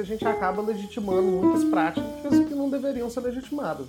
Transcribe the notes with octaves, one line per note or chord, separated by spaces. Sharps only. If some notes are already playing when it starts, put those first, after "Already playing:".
G4
G#4
F#4
E4
D#4
D4
D#4